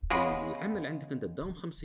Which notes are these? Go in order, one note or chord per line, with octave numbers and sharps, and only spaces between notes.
C#3 G#3 B3